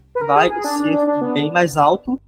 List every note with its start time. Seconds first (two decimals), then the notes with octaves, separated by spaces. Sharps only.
0.15 B4
0.21 A#4
0.36 G#4
0.50 G#4
0.64 D4
0.79 D4
0.93 D4
1.07 D4
1.21 B3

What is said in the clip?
vai ser bem mais alto.